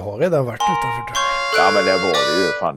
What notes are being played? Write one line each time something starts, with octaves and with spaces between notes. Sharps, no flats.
A#4 G#5 C6
C#5 F5 C6 C#6 G6
A4 C#5 F#6 D7
B4 D5 D6